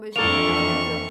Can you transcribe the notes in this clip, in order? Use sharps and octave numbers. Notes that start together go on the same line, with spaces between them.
F2 E3 A#3 D4 A4 C#6 F7